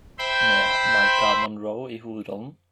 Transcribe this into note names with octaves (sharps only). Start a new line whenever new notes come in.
C5 E5 G5 B5 C6